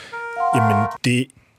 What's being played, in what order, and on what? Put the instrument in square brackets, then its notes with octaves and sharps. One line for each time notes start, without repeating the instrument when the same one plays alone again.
[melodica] A#4
[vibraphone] F5 F#5 C6
[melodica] A3 A#4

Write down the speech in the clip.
Jamen, det,